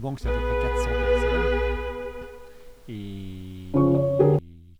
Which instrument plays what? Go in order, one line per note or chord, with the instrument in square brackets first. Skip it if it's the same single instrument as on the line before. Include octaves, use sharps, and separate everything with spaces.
[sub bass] A#1 [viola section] B3 G#4 B4
[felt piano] C#3 F3 C#6
C#5
D3 G4 G#4 A#4